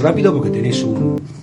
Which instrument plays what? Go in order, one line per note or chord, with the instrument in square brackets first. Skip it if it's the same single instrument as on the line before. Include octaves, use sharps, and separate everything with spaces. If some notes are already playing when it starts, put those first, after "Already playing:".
Already playing: [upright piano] D3 C4
D3
G3
C4
D3